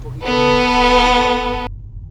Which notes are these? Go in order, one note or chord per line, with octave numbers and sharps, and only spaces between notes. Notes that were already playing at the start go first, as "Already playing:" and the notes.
B3 A4